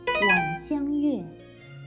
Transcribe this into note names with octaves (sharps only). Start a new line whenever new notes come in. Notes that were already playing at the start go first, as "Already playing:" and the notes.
B4
D#5
B5
G#5
G5